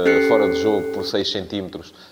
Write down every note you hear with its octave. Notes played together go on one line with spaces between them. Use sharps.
C#4 G4 A4 F#6 C7 C#7